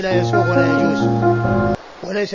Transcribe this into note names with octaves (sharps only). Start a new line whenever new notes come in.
A#2
F4
C#4
G#3
A#2
F4
G#1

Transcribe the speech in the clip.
لا يسوغ ولا يجوز وليس